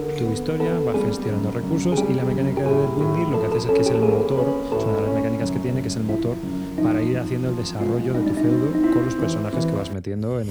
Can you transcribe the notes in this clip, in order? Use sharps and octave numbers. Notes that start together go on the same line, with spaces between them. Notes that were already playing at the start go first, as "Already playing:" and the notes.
Already playing: D3 A#4
B3
B3 A4
G3 G#4
F#2
F#2
G#4
G3 G4
F#2
G4
A2 G#4
A2
F3 A4
A4
C#4 A4
G4
A4
A#3 G#4
C#4 B4
A2 A4
C#4
F#2
F#2
F3 E4
F#2
F3 D#4
F3
F3
G#3 F4
G3 D#4
D4
D#4
C4
D#4
C4 E4
E3
E3